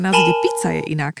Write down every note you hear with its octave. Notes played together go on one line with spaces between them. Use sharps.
A#4 G#5 A5 B5 E7 F7